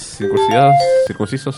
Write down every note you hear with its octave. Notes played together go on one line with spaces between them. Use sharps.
G4
A5
F5
C5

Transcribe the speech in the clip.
circuncidados, circuncisos?